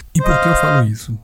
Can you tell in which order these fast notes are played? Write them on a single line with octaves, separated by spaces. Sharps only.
C5 D#5 F5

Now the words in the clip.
E por que eu falo isso?